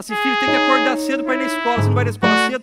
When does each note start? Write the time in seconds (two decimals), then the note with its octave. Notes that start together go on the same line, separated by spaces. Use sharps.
0.12 G#4
0.47 D#4 C#5
1.27 E4
1.77 G#2 D3
2.23 A3 F#4 D5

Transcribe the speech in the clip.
assim, filho, tem que acordar cedo para ir na escola. Se não vai na escola cedo,